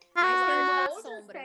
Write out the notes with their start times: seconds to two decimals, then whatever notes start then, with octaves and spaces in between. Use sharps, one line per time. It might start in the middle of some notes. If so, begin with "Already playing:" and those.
0.17 F4
0.23 F#4